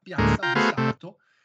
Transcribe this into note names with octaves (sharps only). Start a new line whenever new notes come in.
D2 A2 G#3 A#3
F4 G5 A#5
A3 B3 F#4 G#4 C5 F5
C3 A3